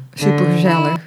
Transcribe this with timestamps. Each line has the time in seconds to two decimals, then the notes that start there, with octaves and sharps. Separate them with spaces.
0.21 D3
0.65 E4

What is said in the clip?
super gezellig.